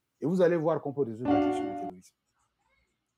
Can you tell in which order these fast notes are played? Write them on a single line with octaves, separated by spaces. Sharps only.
D4 F#4 F5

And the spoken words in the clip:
et vous allez voir qu'on peut résoudre la question du terrorisme.